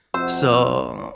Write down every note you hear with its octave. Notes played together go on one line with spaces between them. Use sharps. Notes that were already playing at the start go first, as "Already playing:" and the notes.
F2 C3 C4 F#4 C5 E6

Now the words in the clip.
Så